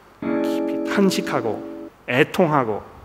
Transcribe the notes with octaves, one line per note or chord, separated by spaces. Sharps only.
A#3 C#4 D4 E4 G#4 D#5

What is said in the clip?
깊이 탄식하고 애통하고